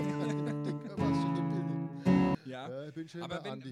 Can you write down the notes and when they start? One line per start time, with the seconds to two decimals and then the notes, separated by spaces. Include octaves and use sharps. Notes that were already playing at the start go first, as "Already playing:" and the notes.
Already playing: D3 A3 D4
0.97 C#3 E3 A3
2.05 D2 C#3 F#3 B3 E4